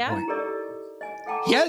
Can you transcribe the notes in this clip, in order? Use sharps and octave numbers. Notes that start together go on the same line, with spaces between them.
D#4 E4 A#5
G4 A4 A#4 D5 D#5 D#6
D#5 G#5
A4 F#5 G5 A5 A#5 D6
A4 C6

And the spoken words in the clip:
standpoint. yeah.